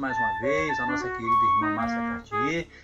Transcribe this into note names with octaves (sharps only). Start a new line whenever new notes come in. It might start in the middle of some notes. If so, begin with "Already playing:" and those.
A5
C#5
A5
D4
F#4
C#6
D#4
A#3
G#4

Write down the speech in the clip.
mais uma vez a nossa querida irmã Márcia Cartier